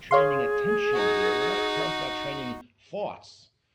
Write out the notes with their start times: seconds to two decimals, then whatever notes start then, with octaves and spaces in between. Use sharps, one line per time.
0.11 G#4 C#5 F5 C6
0.93 D#4 F#4